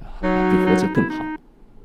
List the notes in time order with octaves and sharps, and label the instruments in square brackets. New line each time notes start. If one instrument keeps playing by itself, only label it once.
[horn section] F#3 [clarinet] D#4
[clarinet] D#4
D#4
E4
D#4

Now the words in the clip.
比活着更好。